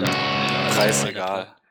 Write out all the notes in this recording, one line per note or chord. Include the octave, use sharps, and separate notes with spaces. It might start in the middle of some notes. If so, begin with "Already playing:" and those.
C#2 F#4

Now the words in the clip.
dann, ne, alles Preisegal.